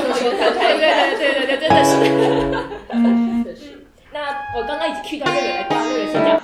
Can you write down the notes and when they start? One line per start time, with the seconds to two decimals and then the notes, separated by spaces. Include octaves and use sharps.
1.70 C#3 C#4 E4 B4 G#5
2.91 A#3
4.27 G#5
5.26 F4 G5
5.70 D#4 G#4
6.14 G3 A3 D4 E4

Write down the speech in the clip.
对对对对对，真的是的。确实确实。那我刚刚已经 Q 到瑞瑞了，让瑞瑞先讲吧。